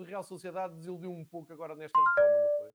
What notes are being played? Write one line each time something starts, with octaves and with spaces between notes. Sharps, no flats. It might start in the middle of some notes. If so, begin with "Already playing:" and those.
C6
F6
D5